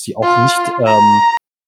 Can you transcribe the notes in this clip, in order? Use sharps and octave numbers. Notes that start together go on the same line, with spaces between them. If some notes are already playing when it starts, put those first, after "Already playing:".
F4
A#5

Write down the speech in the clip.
sie auch nicht ähm,